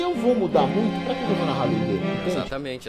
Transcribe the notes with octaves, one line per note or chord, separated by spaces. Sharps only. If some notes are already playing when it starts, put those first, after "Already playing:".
Already playing: G#4 C5 F5
G3 A#3
F3 G#3 C#4 F4 C5 G5
E3 G3
C#3 F3
E3 G3 G#4 E5 G5